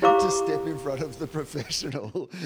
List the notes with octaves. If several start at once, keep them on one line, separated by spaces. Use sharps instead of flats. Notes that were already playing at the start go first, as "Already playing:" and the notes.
E4 G4 C5 F5 A#5 D6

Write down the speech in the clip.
to step in front of the professional,